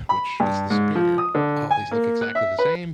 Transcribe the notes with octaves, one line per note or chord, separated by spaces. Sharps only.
B5
G2
G#2
F3
D#6
D3
G#5
A#3
F#6
E5
B4